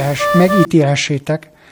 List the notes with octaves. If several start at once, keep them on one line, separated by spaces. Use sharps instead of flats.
D5
D5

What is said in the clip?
megítélhessétek,